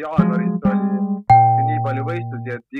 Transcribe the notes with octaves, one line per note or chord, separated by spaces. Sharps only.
F3 F#3 G#3
G3 G#3
A#2 G5